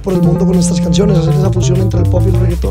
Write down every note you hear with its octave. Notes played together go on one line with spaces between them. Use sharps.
F3
D#3
F3
F3
D#3
D3
A#2
A#2
C3
A2
A2
G2
A2
A#2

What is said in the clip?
por el mundo con nuestras canciones, a hacer esa fusión entre el pop y el reggaetón.